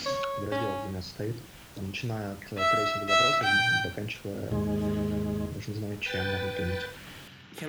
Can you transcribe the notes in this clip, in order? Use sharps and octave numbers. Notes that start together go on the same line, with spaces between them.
C#5
C#4
E5
E5
G5
D#2 G#2 G#3
B4 G5 A6